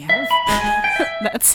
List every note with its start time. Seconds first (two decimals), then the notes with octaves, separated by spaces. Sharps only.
0.09 E5
0.31 B5
0.48 G#3
0.61 G#5
0.84 G5
0.96 E5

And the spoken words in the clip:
have. That's